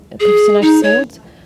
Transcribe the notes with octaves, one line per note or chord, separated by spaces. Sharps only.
G#4
D#4
C#5